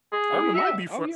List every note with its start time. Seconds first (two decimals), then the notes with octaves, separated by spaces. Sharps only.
0.13 G#4
0.54 E5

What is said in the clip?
Urban oh, yeah. might be from, oh, yeah.